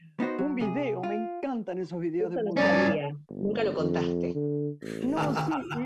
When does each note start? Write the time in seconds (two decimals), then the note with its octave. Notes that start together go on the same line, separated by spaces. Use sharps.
0.20 B3 D#4 F#4 C5
0.38 F#3
0.60 C3 G#4
1.03 F4
2.57 G2 C#4 D5
3.29 G1
3.78 F2
4.35 D3
4.82 A1